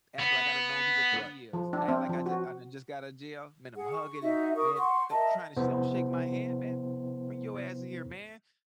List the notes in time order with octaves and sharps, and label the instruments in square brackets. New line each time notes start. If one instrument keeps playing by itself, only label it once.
[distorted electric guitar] B3
[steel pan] F3
D4
C4
F3
F#4
[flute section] G#4 F#5
C#6
D#4 F#4 E5
A#4 C#6 D#6
F#5 C6 C#6
A#4 D#5 E5 A5
[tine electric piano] C3 F3 B3 E4 A4 C5